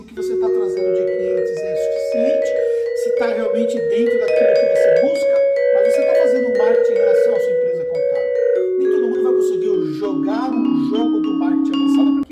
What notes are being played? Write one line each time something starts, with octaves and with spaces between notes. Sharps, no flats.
F#4
A#4
C#5
B4
A#4
D#5
C#5
C#5
D#5
C#5
B4
A#4
B4
C#5
A#4
B4
D#5
C#5
C#5
B4
C#5
C#5
C#5
B4
C#5
D#5
C#5
B4
B4
A#4
A#4
C#5
B4
B4
C#5
B4
A#4
F#4
G#4
F#4
D#4
C#4
D#4
B3
C#4
D#4
C#4
C#4
C#4